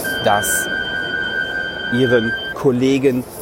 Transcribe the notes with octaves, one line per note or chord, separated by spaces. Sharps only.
F#6 G6